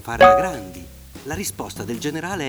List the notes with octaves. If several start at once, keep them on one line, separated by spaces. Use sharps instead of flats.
C#5 F#5 D#6